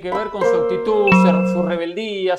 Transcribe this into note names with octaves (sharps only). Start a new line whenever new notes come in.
B5 E6
A#3 C5
F#3 E7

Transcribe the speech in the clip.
que ver con su actitud, su, su rebeldía,